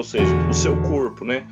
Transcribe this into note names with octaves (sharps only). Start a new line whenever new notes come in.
E2 B2 D3 F4 F#4